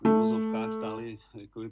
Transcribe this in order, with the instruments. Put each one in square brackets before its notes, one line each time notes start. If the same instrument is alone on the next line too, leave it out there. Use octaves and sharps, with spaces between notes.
[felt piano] A3